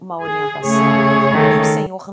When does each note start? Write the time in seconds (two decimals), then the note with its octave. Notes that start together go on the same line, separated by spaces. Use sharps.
0.23 G#4
0.64 C#3 A3 G#4 C#5
1.33 D#3 A4